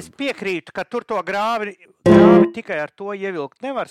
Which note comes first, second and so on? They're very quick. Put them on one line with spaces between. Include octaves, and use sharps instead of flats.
F3 G#3 E4 G3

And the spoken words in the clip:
Es piekrītu, ka tur to grāvi, grāvi tikai ar to ievilkt nevar.